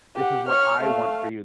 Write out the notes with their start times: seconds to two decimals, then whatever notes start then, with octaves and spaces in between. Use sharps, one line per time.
0.16 G4 F#5
0.48 C#5 F6
0.82 A3 F5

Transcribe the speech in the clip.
this is what I want for you.